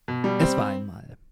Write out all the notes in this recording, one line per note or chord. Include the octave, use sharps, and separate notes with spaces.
B2
G3
C4